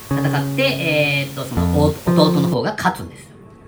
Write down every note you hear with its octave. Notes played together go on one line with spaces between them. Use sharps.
C#3
F2
F3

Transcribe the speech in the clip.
戦って、えっ、と、その、弟の方が勝つんです。